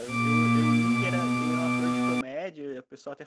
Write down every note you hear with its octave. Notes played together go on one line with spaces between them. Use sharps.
A#2 D6
B2 D6